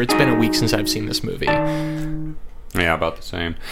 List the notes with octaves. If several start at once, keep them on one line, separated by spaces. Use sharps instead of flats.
F#3 D#4 G#4
D#3 D5 A5